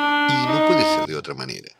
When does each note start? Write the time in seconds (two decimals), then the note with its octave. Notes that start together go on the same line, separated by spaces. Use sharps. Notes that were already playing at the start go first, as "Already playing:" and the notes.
Already playing: D4
0.45 D#4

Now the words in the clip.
Y no puede ser de otra manera.